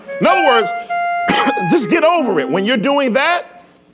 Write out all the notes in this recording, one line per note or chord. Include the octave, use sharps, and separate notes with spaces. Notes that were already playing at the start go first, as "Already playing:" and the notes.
C#5
G5
F5
F5
G#5
G#4
C4